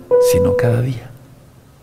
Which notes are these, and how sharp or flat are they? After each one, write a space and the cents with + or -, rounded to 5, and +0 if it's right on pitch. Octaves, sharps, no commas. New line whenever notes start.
B4 +0